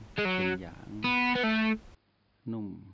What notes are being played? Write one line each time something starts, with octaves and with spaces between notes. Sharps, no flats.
G#3
F#3
B3
B3
A3